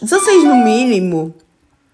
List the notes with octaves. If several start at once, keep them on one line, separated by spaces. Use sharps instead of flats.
D6
B5
D6
F#5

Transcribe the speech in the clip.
16 no mínimo.